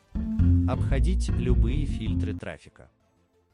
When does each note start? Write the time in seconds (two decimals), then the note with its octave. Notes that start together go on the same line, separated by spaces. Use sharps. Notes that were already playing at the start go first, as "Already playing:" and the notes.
0.15 A3
0.39 F2
0.73 G1
0.90 A#1
1.28 F3
1.49 A#1
1.68 D#1
1.88 A#3
2.06 F2